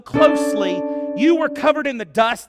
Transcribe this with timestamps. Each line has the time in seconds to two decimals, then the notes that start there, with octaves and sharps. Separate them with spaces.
0.14 C#4 D4 A4 C5 D5 A5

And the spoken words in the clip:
closely, you were covered in the dust